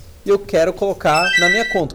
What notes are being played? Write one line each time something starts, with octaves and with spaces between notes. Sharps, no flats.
E7
G6
B6